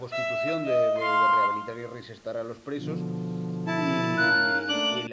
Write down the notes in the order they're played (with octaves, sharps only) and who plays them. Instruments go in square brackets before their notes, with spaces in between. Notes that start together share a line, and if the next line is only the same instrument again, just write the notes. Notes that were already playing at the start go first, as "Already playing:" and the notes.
[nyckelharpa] E5
D#5
F5 C6
[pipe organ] B2 D3 F3
[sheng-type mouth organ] E4 A5
[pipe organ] C#4 A#4 F5 [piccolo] F#6
[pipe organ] A3 A#3 [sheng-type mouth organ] D4 D6 [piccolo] F#7